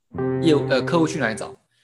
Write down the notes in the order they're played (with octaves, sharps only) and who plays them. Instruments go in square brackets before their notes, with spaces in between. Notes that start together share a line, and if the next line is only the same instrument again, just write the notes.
[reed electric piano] F2 G4 [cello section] C3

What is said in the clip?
业务呃，客户去哪里找？